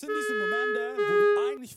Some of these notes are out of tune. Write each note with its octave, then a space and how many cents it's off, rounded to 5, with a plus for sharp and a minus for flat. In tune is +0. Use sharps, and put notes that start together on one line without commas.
G#4 +45
G#4 -10